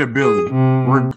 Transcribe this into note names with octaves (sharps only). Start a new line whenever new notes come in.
G#4
C3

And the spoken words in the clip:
a billy. We're